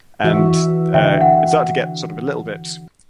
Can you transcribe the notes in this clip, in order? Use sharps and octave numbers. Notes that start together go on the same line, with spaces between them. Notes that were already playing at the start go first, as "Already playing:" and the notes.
E3 F#4 E5
D3 E5 G5
F#5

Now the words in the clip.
And uh, it started to get sort of a little bit